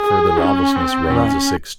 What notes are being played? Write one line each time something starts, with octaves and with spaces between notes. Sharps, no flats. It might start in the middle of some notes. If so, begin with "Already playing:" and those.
Already playing: G#4
C#4
C4
C#4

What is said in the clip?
further lawlessness. Romans right. the sixth